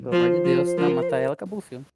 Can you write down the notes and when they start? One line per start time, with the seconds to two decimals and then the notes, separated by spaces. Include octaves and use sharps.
0.12 F3 C5
0.45 F3
0.66 C5
0.78 F3 A#4
1.02 C5
1.09 A#4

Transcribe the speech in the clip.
pelo amor de Deus. Não, matar ela, acabou o filme.